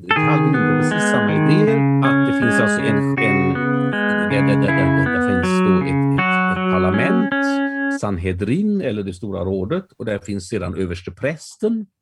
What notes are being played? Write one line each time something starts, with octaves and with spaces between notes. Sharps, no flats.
A4
D#3 G#4
B3
G#3
D#3
C#3
C#4
G#3
C#3
C#3 F#4
B3
G#3
C#3
C#3 E4
B3
F#3
C#3
F#3 F#4
F#3
C#4
C#4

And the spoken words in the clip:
Calvin är inne på precis samma idéer, att det finns alltså en, en det, det, det, det, finns då ett, ett, ett parlament, Sanhedrin eller det stora rådet och där finns sedan översteprästen